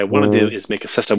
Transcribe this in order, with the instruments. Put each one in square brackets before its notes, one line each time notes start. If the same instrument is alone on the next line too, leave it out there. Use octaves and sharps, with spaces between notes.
[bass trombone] G#2